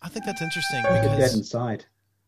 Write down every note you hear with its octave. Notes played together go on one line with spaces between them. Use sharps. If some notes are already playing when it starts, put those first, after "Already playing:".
G5
A1 B3 C#5